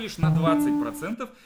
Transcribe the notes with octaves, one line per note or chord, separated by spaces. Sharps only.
D#3
E3
D4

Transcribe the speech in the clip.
лишь на 20%